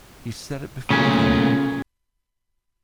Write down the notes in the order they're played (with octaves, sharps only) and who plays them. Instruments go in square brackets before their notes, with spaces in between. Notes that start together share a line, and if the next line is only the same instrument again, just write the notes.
[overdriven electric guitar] B1 A#2 [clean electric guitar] C#3 C#4 [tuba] A3